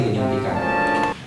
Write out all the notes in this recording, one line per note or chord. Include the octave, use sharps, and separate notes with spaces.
C3
D2 F3 C#4 D4 A#4 A5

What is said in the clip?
penyuntikan.